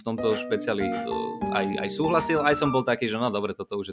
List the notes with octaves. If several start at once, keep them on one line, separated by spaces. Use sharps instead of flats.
B3 D#5
D4
A#3 F5
A#3 A5
G3 G#5
G3
A#3 A5
A#5
D4 E6
E6
D6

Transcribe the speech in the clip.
tomto špeciáli uh, aj, aj súhlasil, aj som bol taký, že no dobre, toto už